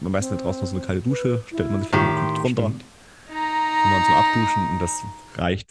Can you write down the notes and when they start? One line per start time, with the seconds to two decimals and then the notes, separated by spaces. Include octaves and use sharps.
0.19 C4
1.09 B4
1.52 E4
1.92 A2 D#3 F4 G4
2.14 C6
3.30 D#4 A#5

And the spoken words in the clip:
man meistens draußen noch so eine kalte Dusche, stellt man sich vielleicht mal kurz drunter, stimmt. mal zum Abduschen und das reicht